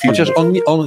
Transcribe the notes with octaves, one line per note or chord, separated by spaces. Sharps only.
F5
D#5
C5
A#4
A#4